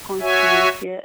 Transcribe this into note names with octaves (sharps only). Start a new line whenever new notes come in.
F#4 C#5 E5 G#5